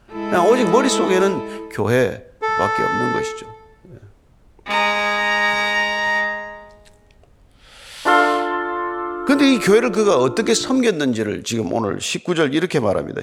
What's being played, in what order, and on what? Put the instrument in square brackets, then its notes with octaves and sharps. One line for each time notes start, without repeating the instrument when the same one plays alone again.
[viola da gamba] G#3 E4 A4
[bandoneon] A4
[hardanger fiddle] G#3 A#5
[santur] D4 F4 A4 C6